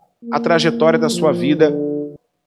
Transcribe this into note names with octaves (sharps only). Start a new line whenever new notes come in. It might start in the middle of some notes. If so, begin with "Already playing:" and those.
A#3
F3
D3